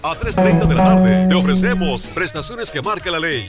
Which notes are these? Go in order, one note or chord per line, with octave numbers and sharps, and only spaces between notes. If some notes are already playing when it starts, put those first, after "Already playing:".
E3
F#3
E3
E3
F#3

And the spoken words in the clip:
a 3.30 de la tarde. Te ofrecemos prestaciones que marca la ley.